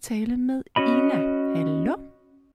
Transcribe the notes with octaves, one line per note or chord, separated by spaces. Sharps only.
C#4 F#4 D#5 B5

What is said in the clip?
tale med Ina. Hallo?